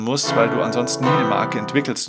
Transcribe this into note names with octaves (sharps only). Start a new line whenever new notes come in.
E2 C#3 E3 A3
C3 E3 G3 B3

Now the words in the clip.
muss, weil du ansonsten nie eine Marke entwickelst